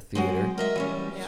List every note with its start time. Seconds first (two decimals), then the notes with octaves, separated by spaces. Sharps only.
0.15 F#3 G#3 C4
0.58 A#4 D#5 E5
0.76 E3 G3 C#4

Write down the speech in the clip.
theater, Yeah.